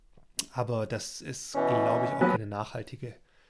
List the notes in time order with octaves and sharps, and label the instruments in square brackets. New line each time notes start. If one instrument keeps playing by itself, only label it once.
[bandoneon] B2 E3 [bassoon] C#4
[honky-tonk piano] D#2 F#3 B3 [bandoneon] G#2 B4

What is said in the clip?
Aber das ist, glaube ich, auch keine nachhaltige